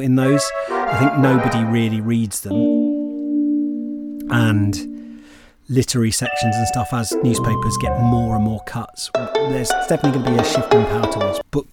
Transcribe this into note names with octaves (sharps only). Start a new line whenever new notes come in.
C#5 E5
B3 F4 G4 A#4
G#3 A3 F5 F6
E3 G3 G#3 A4 B4
G#3 A#3 C4 D#5 G5
A#3 D4
D5 F#5 A6 E7
C4 E4 A4
B2 G3 C6
D2 C5 F#5
E5
A4
F#5
C4
A3
D#3
E5
G#4
E4
D5